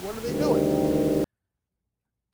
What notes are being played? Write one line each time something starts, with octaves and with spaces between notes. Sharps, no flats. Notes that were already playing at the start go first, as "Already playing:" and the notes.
D2 C3 D#3 G3